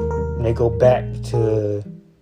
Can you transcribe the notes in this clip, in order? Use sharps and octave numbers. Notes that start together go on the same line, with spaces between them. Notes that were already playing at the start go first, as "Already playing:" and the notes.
Already playing: D#2 D#3 G#3 A#4
A#4
A#1 A#2 G#3
G#4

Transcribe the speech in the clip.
when they go back to